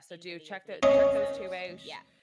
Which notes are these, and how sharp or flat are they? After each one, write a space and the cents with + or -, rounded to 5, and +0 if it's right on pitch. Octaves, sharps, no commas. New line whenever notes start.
C#4 +0 D#5 +0